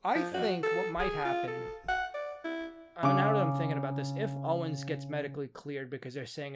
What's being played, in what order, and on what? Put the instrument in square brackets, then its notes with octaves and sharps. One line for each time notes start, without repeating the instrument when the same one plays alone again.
[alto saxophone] F3
F#4
A4
G#4
F4
A4
F#5
D5
E4
[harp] C#3 D4 D6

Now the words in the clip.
I Yeah. think what might happen. Uh, now that I'm thinking about this, if Owens gets medically cleared because they're saying